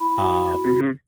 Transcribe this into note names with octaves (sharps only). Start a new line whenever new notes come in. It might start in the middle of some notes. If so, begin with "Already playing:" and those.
Already playing: E4 B5
F#4
F#4